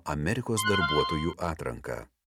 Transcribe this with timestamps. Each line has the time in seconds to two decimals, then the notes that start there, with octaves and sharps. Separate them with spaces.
0.57 C6
0.64 F#6
0.72 C6
0.80 F5
0.88 C6